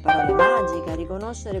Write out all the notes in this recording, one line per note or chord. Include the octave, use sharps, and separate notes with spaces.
G5
F#5
G4
C5